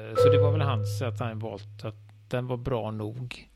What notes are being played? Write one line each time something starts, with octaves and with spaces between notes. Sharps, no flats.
G#2 B4 C5 E6